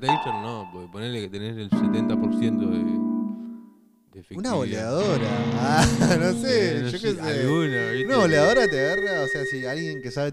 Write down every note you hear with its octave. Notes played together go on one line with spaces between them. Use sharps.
A5
G#3 A#3 D4 E4 G4
A2 C#3 A#3
G4 A#6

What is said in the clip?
taser no, porque ponerle que tenés el 70% de. Una boleadora. Ah, no sé, Sí, no yo qué sé. Una boleadora te agarra, o sea, si alguien que sabe